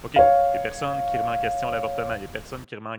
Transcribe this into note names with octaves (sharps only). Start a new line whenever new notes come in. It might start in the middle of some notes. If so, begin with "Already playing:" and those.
C#5 F5